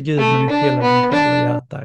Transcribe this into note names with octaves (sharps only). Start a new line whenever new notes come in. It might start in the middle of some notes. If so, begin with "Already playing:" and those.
A3
D4
B3
D4